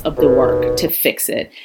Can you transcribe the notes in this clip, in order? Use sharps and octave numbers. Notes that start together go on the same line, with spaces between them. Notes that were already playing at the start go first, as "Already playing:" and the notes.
D#2 B2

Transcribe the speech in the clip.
of the work to fix it.